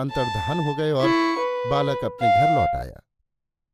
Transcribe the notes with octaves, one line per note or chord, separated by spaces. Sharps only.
A5
E4 C#6
B4
F5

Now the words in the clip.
अंतर्धान हो गए और बालक अपने घर लौट आया।